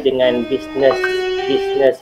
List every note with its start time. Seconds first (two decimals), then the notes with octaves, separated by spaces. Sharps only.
0.20 D#4
0.79 F#4
1.38 G4